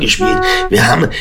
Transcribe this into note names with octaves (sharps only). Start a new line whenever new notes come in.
F#4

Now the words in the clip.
gespielt. Wir haben